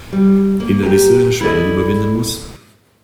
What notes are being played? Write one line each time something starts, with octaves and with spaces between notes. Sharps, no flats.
G3
A#3
G4 A#4
E4 A4 D5 D#5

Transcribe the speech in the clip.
Hindernisse, Schwellen überwinden musst.